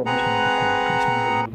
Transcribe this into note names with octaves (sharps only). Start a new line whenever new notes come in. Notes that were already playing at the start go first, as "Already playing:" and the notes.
C4 G#4 B4 F#5 A#5